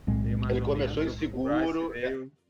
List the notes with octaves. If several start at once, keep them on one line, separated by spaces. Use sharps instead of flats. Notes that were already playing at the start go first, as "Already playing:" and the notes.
B1 A2 G#3 C4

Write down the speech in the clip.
meio mais ele começou menos, inseguro, veio,